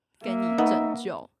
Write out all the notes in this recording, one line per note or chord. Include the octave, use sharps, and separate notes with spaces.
A#3 E5
B3 D#4